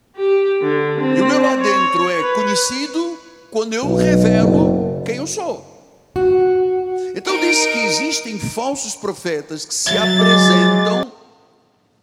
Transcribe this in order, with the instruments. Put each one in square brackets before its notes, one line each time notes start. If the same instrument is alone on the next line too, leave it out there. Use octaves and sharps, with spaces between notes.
[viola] G4
D3
C4
C#5
B4
[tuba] B1
F#1
[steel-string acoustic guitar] F#4
[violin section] D#4 A#4 D7
[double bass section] F#3 [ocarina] E5 [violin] A6
[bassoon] G#3 [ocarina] D6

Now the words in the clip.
E o meu lá dentro é conhecido quando eu revelo quem eu sou. Então diz que existem falsos profetas que se apresentam